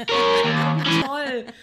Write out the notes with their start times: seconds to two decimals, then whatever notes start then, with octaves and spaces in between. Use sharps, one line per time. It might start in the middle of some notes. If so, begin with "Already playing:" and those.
0.09 A#4 C#5
0.44 D#2
0.86 E3 C#4